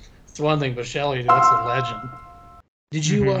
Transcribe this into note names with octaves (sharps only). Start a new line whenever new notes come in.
F5 C6 E6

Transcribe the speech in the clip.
It's one thing, but Shelley, dude, that's a legend. Did you Mhm.